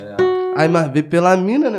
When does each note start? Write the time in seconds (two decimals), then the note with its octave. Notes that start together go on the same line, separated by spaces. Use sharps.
0.19 F#4